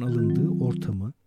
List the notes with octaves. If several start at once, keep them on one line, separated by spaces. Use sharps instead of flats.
D#3
F4
D#3
C4
F#3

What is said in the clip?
alındığı ortamı,